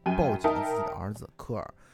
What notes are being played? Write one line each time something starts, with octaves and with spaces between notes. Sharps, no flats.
F#2 G5 G#5 D#7
D#4 A#4 E5 G5 A5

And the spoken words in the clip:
抱紧了自己的儿子科尔，